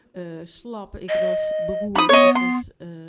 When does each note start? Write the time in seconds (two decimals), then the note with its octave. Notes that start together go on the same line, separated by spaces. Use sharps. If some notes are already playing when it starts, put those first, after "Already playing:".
1.09 D#5
1.96 D#4 B5 D#6
2.09 B3 C#5 D#5
2.35 C6